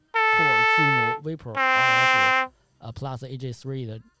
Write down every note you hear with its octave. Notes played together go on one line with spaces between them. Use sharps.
A4
C4